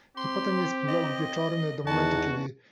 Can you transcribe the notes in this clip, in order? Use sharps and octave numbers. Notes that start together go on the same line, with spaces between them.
C4 G4 C6
D#5
E2 D#4 F#4 A5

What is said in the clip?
i potem jest blok wieczorny do momentu, kiedy